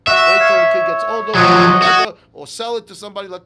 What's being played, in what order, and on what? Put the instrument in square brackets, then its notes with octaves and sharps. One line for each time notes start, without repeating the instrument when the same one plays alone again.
[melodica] F#4 [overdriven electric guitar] E5
[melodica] C#5 F5
C#5
[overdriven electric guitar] F3 F#3 [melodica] C#5 D#5 F#5
[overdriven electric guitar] F#4